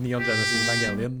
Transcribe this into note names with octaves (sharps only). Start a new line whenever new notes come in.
A#2 G4
A#3
G3